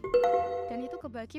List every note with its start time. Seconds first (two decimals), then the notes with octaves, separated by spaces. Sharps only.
0.04 G4
0.14 B4
0.24 F5
0.33 G4